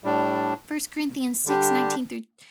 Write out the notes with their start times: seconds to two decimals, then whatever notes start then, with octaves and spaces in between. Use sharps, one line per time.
0.04 A2 G3 D4
1.45 D3 G3 D4 G4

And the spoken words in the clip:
1 Corinthians 6 19 through,